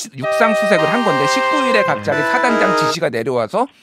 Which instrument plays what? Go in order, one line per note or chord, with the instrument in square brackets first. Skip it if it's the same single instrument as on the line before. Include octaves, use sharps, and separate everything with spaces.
[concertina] G4 [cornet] D#5
[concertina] G4 A#5 C6
[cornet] C5
[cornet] E4 [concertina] B4 A5
[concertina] D#4 G#4 A#4